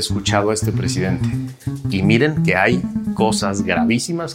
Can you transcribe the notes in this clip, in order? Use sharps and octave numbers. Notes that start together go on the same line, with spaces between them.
G2
G#2
A2
B2
C3
C#3
C3
A#2
C3
C#3
C3
D#3
E3
F#3
A3
A3
G#3
G3
G#3
G#3
A3
A#3